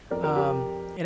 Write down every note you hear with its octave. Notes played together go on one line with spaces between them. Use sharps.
F2 A#4 D5
A#4
G4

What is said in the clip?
Um, it